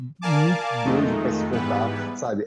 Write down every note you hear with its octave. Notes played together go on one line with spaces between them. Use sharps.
A#4 D5 F5 G#5 A5 D6
F2 D#3 G#3 A3 D#4
G#2 E3 G3 B3 B4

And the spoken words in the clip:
muito doido para se contar, sabe?